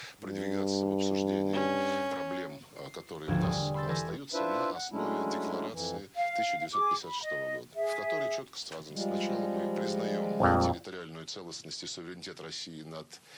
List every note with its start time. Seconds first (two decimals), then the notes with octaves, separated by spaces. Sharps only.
0.22 G2
1.53 C#4
2.76 C7
3.27 G#1 D2 F3 G#6 E7
3.42 E1 D3 G3 G#5 D#6
3.74 B5 C6 E6 G6 A6
3.87 E3 A4 B4 G#5 E6 A#6
4.34 D4 E4 F4 B4 C5 E5
4.74 F#5
4.92 F#3 G#3 A3 C#4 D4 E4
5.72 F2 E3
6.15 F5
6.73 G#4 D6
7.04 B5
7.22 D#5
7.74 G#4 E5
8.93 F3 G3 G#3
10.40 A#1 F2